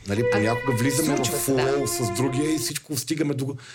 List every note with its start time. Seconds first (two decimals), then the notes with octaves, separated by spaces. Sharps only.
0.18 B4
1.06 F4
1.50 F4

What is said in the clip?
Нали, понякога влизаме в флоу да. с другия и всичко стигаме до...